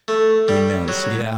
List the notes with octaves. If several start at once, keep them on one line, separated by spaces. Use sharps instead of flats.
A3
G3
F#3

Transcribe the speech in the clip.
In eh, Suriname.